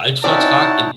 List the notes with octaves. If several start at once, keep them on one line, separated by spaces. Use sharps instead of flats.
C4 C#4 D#4 E4 F#4 D5 A5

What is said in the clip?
Altvertrag in